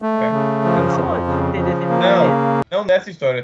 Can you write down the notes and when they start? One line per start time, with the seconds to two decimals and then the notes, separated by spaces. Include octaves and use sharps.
0.02 A3
0.33 C#3
0.64 F3
0.96 F2
1.27 C#3
1.58 F3
1.90 A#3
2.20 C#3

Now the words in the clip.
É. Era Aonde que tem desenho do Frazetta? Não, não nessa história.